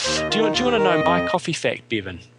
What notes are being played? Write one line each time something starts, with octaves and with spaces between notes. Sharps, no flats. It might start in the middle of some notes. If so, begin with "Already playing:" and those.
D#2 C5
D#5
D#3 F4
D#4
D#2 F4
G4
D#3 A#4
D#5
F2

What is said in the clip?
do you do you want to know my coffee fact, Bevan?